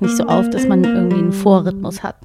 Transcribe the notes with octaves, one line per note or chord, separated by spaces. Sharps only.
A#3
A#3
C4
A#3
G3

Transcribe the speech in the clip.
nicht so auf, dass man irgendwie einen Vorrhythmus hat.